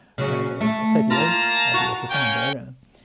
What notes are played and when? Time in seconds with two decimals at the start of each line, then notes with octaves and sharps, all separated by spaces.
0.18 C#3 F#3 C#4
0.61 A3
1.11 A#3 F4 A5 A#5
1.74 F#4
2.11 A#3 C#4 G5